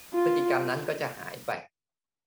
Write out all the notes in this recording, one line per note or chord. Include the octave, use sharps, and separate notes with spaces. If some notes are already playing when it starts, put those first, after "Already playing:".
F4